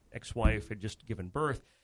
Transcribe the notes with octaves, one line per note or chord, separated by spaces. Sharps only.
E4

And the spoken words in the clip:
ex-wife had just given birth.